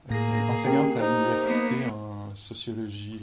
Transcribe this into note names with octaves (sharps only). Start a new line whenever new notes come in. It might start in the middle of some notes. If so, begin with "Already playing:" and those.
A2 A#3 G#4 A#6
C#4 G4 A#4
D#4 C5
A#3 B3